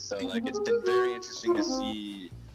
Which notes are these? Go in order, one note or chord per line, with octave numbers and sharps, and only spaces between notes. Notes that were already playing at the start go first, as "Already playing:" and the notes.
C4
A#3
C4
G#4
A#4
F#4
F4
D#4
C4